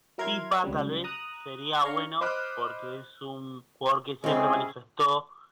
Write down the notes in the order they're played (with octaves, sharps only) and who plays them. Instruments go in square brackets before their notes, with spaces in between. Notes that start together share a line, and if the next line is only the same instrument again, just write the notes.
[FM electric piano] F#3 E4 A#4 A#5 C6 G#6
C#2 C#3 F#3 G3
A#5 D#6 F#6
D4 C#5 F5 A#5 C#6
[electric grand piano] C5 D#5 B5 D6 F6 F#6
[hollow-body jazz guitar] C#2 C4 [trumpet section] C#4 E4 G#4